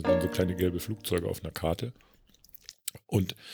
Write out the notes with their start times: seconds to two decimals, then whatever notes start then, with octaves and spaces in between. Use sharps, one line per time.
0.05 A#3 D4 C#5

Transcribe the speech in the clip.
Das sind so kleine gelbe Flugzeuge auf einer Karte. Und